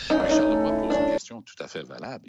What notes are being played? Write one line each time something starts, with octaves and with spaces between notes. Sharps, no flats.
C#4 D#4
D4
A3 D#4
A4
E4
C#4 D4